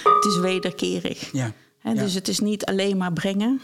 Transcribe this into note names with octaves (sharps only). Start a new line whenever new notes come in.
G#4 D#6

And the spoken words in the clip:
Het is wederkerig. Ja. Hè? Dus het is niet alleen maar brengen.